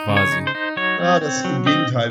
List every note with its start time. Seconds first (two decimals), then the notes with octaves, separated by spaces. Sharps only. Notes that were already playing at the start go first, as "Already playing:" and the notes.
Already playing: D#4
0.09 C#3
0.17 C#5
0.32 D#4
0.47 C5
0.55 D#4
0.77 F#3 C#5
1.00 C4
1.21 C4
1.45 F#3
1.66 C4 D#5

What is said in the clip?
quasi. Ja, das im Gegenteil.